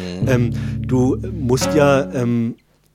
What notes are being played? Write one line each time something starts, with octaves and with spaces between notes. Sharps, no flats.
C#2 A2 C#3
F#3 C#4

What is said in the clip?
Ähm, du musst ja, ähm,